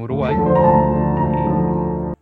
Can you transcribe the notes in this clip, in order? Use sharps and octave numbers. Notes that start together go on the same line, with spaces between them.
D2
A4
D3 F3
C5
A#5
D2 A5
D3 F3
D2 A#5
D3 F3